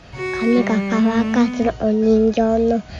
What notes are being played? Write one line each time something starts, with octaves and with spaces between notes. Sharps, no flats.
F#4
G3
A3
B3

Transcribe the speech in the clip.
髪が乾かすお人形の